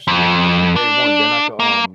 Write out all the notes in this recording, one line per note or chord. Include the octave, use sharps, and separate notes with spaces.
F2
D4
A#3